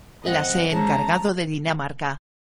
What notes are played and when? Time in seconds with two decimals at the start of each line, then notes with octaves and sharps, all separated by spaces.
0.24 F#2 C4 D#5 F#5
0.72 G#3 C#4 A5 A#5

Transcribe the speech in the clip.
Las he encargado de Dinamarca.